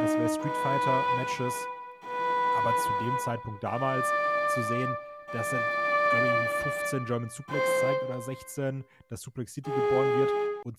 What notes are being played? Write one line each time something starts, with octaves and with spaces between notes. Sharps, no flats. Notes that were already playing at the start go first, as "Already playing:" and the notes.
Already playing: D#4
B4
B4
D5
D5
C5
G#4